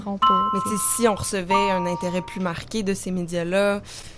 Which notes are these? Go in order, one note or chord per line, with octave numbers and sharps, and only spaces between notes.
C6 E6 F#7
A#5 D6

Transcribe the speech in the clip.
Pas. Mais tu tu sais, sais. si on recevait un intérêt plus marqué de ces médias-là,